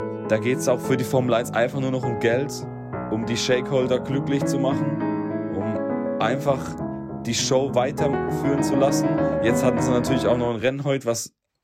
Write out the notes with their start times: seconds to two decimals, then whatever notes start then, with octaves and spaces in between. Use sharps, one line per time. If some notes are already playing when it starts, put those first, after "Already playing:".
Already playing: A2 G#3 A4 B4
0.25 G#3
0.53 E3
0.83 G#1 A4
1.13 G#1
1.43 G#1
1.73 G#1
2.03 B1 G#4
2.33 B2
2.62 B2
2.93 B1
3.22 G#3
3.52 G#3
3.81 F#1
4.11 D#3
4.41 E3 C#4
4.71 A2 D#4
5.00 G#3 D#4
5.30 A2 E4
5.60 G#3 E4
5.75 C#4
5.89 G#3 B3
6.06 C#4
6.20 D#3
6.49 E2
6.79 C#2 E4
7.09 C#2
7.39 B2
7.68 C#2
7.98 E2 G#4
8.13 F#4
8.28 D#3 F#4
8.43 E4
8.58 E1 D#4
8.73 C#4
8.88 D#3 D#4
9.03 E4
9.17 D#2 C#4
9.33 C#4
9.48 D#2 B3
9.63 B3
9.77 D#2 D#4
10.07 D#2 E4